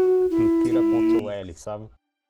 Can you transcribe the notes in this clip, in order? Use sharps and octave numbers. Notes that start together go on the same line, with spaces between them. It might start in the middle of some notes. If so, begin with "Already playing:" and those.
Already playing: F#4
E4
E4